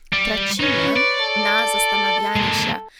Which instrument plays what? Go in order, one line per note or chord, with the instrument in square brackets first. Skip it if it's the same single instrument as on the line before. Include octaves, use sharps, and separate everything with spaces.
[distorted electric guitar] G3
[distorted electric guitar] C#4 D#4 [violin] B4 C#5
[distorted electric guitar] D5
[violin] A4
[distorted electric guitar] G#3 A#3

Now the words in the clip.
tracimy na zastanawianie się,